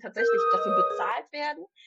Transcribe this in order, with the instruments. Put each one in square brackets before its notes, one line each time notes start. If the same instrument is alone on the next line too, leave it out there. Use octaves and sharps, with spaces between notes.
[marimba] A#4 [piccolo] G6
[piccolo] E6
[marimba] G#4
[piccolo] D#6
[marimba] B4
D#5
C#5
B4
G#4